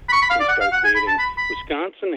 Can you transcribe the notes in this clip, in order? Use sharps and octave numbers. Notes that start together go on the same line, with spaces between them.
B5
C#6
B5
F5
D5
F#5
F5
F#5
G#5
B5
A5
B5
B5